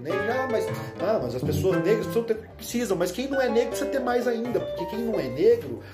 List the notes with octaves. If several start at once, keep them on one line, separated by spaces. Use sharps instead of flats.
C#4 G#4 D5
A4 C5
A4
A2 C3 D#3
G#2 C4
F#2 D3
E3 C5 C6 E6 G6
F#5
C#4
G3
F#2
D#5
G4
C#3
D5
A#5
G4
C5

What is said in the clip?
Né? Já, mas, não, mas as pessoas negras precisam, ter, precisam, mas quem não é negro precisa ter mais ainda. Porque quem não é negro